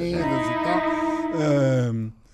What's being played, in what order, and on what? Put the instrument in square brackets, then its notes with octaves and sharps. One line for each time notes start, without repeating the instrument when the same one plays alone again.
[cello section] D#4 E4